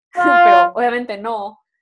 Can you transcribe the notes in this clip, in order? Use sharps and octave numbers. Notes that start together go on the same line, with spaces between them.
F4